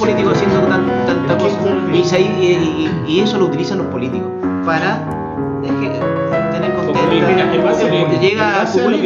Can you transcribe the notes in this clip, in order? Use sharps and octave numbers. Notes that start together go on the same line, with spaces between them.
B2 D#4
E4
C#2
D#4
F#3 C#4
B3
B2
C#4
G#2 D#4
D#4
F#3
C#4
D#3
F#3
E2
E2
C#3 B3
C#3
F#2
F#3
F#2 C#4
D#3
D#2
C#3
C#3 C#4
D#4
E3 C#5
C#5
C#2 E5
F#3 D#5
C#2 B4
A4
F#3 F#4
E4
F#3 D#4
D#3